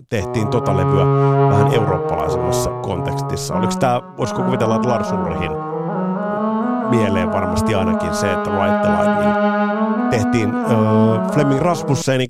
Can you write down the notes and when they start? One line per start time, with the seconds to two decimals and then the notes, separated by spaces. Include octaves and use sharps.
0.16 B2
0.38 C#3
0.60 C#3
1.71 D#3
2.01 D#3
2.31 B2
2.90 C#3
3.50 F#3
4.17 G#3
4.39 F#3
4.51 G#3
4.61 A3
4.84 G#3
5.06 F#3
5.29 D#3
5.51 D#3
5.73 E3
5.89 G#3
5.95 F#3
6.17 G#3
6.39 A3
6.62 B3
6.84 A3
7.06 A3
7.28 G#3
7.51 A3
7.72 A3
7.96 G#3
9.73 A3
9.96 B3
10.17 B3
10.39 B3
10.52 B3
10.63 A3
10.84 A3
11.07 F#3
11.29 G#3
11.72 D#3
11.81 E3